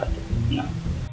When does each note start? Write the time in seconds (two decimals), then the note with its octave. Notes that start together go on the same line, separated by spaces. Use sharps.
0.07 F3 E4
0.30 F2 A#2
0.47 F2
0.65 E3
0.85 F1 E2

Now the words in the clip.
Nah,